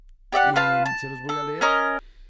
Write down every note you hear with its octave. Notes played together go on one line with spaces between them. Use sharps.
G4 D5 E5 F#5
F4 B4 F5 A5
A5
A4
C#4 A#4 D#5